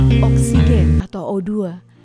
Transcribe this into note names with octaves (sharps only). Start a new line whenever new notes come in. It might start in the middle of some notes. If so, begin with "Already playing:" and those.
Already playing: C2 C3
A#3
D#2 D3